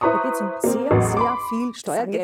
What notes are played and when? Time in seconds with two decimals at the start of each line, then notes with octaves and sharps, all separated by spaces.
0.01 E4 B4 C5 A#5 C#6 D#6
0.64 A#3 C4
0.91 A1 E2 F#3
1.17 B5 C6 D6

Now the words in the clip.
Da geht es um sehr, sehr viel Steuergeld.